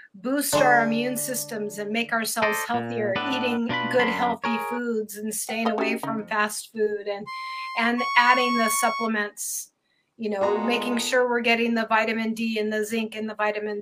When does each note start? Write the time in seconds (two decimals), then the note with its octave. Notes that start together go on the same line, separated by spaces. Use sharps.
0.53 D3 G#3 D4 F#4
2.42 A4 C5 D5 D#5
2.74 A#2
3.16 A2 B3 D4 A4 B4
3.69 B2 D4 F4 B4 B5
3.99 F#2 D3 D4 A#4 B5 C6
4.44 G#4 A#4 C#5
5.49 F#5
5.65 A4 D#5 F5
5.78 G#3 C#4 D#4 F#4 G4
6.03 A#2 C#3 D#4
6.19 F2
7.27 C6
7.98 C#6
10.41 A#2 G#3 B3 F#4 G#4 A4 A#5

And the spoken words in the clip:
boost our immune systems and make ourselves healthier eating good healthy foods and staying away from fast food and and adding the supplements you know making sure we're getting the vitamin d and the zinc and the vitamin